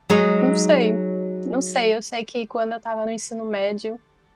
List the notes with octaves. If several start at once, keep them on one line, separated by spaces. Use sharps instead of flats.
F#3 G#3 D#4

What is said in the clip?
não sei. Não sei. Eu sei que quando eu tava no ensino médio,